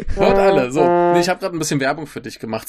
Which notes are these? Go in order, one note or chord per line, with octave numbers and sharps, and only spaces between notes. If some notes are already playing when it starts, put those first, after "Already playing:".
G3
F3